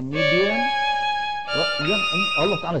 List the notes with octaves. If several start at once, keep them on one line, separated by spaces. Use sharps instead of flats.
C#5 D5
G#5
D5 F6
D#6 F7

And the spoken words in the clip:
medium yang Allah Ta'ala